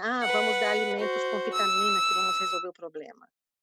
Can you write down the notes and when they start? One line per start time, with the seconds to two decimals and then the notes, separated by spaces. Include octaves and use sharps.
0.22 B4 F#5
0.99 F#4 C5
1.53 E6